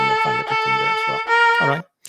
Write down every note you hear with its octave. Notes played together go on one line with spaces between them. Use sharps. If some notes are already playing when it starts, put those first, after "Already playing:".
Already playing: A4
A4
A#4